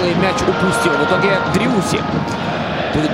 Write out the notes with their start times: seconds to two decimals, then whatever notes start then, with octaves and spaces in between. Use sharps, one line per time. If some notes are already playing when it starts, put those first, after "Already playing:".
Already playing: A#3 D#4 F#4
0.16 G#4 C5
0.49 C4 F4 A#4
1.47 G#4
1.80 A#3 C#4 F4
2.13 A#4